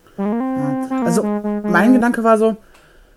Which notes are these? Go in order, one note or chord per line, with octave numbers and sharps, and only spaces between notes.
G3
G#3
A#3
C4
C4
A#3
G#3
G#3
G#3